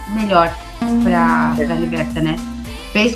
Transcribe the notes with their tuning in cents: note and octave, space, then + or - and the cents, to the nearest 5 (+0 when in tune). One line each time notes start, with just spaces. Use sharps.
A#3 +25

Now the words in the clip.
melhor para a Liberta, né? Fez